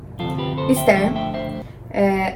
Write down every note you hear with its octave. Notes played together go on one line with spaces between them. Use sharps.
D2 C3 F3 F4 A4
G4 B4
A4 C5
E5 G5
D2 D3 F3 A3 E5 G5
E5 G5
C5 E5